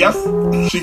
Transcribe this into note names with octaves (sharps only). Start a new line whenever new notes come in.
G4
F3 G#4
F3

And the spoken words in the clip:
Yes. She